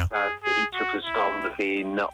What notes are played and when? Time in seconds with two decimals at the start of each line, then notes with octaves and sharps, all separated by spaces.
0.13 G#4
0.43 G#4
0.74 F#4
1.05 E4